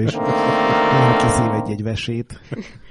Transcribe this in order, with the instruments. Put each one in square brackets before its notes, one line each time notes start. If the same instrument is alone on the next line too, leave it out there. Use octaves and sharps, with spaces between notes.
[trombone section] D3 D#3 A3 A#3 C4